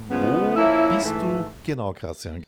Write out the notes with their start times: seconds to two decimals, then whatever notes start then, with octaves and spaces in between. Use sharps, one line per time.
0.10 C#3 F3 G#3 B3
0.56 F3 A#3 C#4 E4
1.02 G#2 E3 A3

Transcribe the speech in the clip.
Wo bist du genau, Grazian?